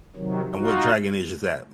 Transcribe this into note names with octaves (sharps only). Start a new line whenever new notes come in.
C3 D#3 F#3
D#4 F4 F#4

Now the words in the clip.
And what Dragon Age is that?